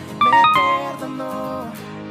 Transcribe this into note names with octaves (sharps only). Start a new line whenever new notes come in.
D6
A#5
D#6
C6